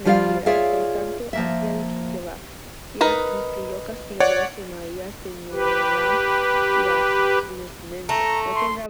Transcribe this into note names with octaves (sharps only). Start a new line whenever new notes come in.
F3 G3 F4 D5 D#5 F5
F4 G#4 C#5 D5 E5 F5
F3 A#3 E5
D#4 A#4 B4
C#5 D5 F#5
G4 B4
A3 A#5
C6